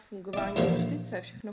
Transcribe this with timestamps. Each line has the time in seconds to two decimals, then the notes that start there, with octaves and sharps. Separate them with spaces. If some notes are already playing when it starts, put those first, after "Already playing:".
0.33 E4 D5
0.56 D#2 A#2 D3 E3 F3